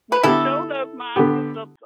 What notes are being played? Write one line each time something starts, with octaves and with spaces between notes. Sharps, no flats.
B4
D3 B3 E4 G4 A4
D3 B3 G4